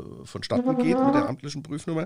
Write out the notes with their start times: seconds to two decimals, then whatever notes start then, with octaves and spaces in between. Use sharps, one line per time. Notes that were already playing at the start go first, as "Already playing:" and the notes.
0.54 B3
0.65 C4
0.77 B3
0.88 B3
0.96 C4
1.04 C#4
1.13 D4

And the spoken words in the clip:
vonstatten geht mit der amtlichen Prüfnummer.